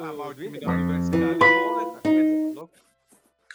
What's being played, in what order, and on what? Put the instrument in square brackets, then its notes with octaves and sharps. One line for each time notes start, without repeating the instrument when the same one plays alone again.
[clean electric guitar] F2
[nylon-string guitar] E3
[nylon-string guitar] F4 B4 [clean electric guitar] B5
[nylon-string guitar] D#4